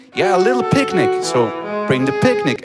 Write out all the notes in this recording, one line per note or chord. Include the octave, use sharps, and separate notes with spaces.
F#4
A4
F#4
E3
G#3
G#4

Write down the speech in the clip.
Yeah, a little picnic. So bring the picnic.